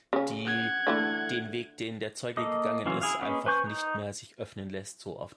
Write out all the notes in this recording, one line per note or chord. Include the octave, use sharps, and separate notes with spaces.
C#3 C#4
F#5 G#6
D3 E3 A3
A#3 A4 D#5 D#6
E3 F#3 C#4 F4
E4 G#4 F5
A#3 C#4 G#4 B4 D#5
B4 C5 G#5 C#6 G6
D#4